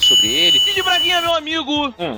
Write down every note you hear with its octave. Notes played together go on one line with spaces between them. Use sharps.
F#7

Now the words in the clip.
sobre ele. Didi Braguinha, meu amigo, Hum.